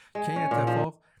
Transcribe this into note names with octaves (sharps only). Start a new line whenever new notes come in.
G#3
C#4
A#2
F3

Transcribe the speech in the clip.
که این اتفاق